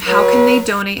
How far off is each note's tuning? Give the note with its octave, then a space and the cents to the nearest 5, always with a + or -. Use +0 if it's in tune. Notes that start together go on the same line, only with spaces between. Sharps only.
F#3 +0 B4 -40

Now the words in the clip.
how can they donate?